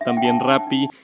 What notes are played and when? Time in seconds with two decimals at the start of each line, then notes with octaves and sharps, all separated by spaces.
0.01 D4 E5
0.09 F#5
0.17 D4 G5
0.25 A5
0.34 D4
0.50 D4
0.67 D4